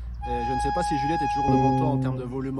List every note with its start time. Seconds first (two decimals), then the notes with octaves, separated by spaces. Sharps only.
0.24 G#5
1.48 C3